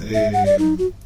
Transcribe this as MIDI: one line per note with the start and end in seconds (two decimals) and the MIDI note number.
0.14 0.28 76
0.33 0.43 78
0.46 0.56 74
0.59 0.74 63
0.79 0.87 66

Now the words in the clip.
eh,